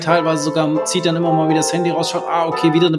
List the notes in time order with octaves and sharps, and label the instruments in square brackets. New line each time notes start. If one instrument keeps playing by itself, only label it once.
[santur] A4 B4 C5
A3 C5 D6
C4 G4
A4 A#4 A5
F#4 D#6
B3 A4 F#5 A5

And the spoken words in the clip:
teilweise sogar, zieht dann immer mal wieder das Handy raus, schaut, ah, okay, wieder eine